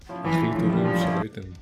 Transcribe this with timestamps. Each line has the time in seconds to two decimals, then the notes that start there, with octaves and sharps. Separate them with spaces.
0.09 F3 C#4 E4
0.24 E2 E3
0.39 D3 A3
0.54 C#3 F3
0.69 G3 D4
0.84 A#2 F3
1.01 F3 C#4 E4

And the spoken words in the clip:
הכי טובים שראיתם